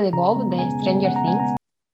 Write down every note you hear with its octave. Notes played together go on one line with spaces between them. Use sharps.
C#3 A#5
G#3 B3
C#3 G#5
G#3 B3
C#3 F#5
A#5
G#3 B3 G#5
A#5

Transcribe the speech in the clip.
de Bob de Stranger Things.